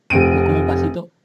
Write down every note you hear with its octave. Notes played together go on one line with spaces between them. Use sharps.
F1 C3 C4 D7 D#7